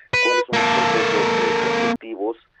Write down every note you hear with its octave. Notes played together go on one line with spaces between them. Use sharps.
B4
A#3 A4